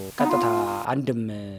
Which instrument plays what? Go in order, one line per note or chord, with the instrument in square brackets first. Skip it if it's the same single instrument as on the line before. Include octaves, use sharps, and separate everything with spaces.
[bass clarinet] B3
D#4
F4